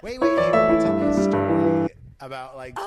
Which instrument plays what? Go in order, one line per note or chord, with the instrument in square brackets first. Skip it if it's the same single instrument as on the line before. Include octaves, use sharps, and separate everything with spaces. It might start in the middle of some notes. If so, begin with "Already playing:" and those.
[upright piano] E4 C#5
E3 D5
A3 E5
E4
G2
D4
G3
G2
E3
E3